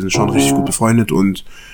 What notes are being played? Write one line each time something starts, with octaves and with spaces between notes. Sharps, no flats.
C#2
C#3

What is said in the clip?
sind schon richtig gut befreundet und